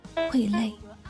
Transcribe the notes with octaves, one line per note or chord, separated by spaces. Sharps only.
E4
F4